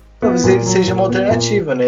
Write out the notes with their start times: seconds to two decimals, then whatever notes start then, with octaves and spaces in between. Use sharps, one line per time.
0.22 B3
0.44 A#2
0.66 F#3
0.87 A#2
1.09 B3
1.31 A#2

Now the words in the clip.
talvez ele seja uma alternativa, né?